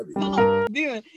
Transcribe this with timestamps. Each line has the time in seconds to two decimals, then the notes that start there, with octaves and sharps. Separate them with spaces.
0.16 G3
0.38 G2 A#4